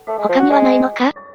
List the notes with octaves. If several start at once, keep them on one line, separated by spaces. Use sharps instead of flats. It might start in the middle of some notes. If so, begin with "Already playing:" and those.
A3
G#3
F3
F#4
G#3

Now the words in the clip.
他にはないのか？